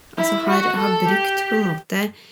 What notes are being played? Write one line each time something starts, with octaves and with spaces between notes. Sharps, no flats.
E4
F#4
A4
G4